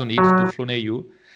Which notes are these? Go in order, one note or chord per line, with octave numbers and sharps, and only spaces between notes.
F#3